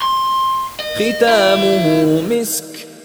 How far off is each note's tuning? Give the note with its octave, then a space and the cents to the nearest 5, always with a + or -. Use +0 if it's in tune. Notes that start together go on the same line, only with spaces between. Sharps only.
C6 +15
D#5 -30
E4 +35